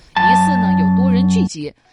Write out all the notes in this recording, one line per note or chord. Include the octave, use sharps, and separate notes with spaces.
F#2 A5